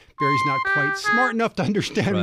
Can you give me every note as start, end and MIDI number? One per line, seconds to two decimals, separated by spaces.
0.20 0.60 84
0.65 0.96 67
1.05 1.27 68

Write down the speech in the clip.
Barry's not quite smart enough to understand right.